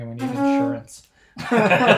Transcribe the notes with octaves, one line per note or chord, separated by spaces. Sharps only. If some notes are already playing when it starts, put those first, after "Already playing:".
C4
B3
C#4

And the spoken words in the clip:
and we need insurance.